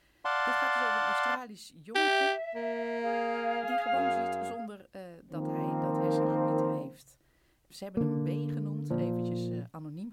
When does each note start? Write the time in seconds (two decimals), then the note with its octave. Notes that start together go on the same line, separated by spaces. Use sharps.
0.25 D5 F5 F#5 A5 C6
1.95 G4 E5
2.55 A#3
3.02 G#4 F5
3.95 F#2
5.32 D#3 F3 A#3 C4
7.97 D3 A#3
8.90 A#2 F3